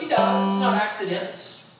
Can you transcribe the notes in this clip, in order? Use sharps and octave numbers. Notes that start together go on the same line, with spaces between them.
G3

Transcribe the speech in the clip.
He does. It's not accident.